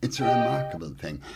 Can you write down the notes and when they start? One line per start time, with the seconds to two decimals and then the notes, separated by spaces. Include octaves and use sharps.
0.19 G4 D#5 G5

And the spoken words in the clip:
It's a remarkable thing.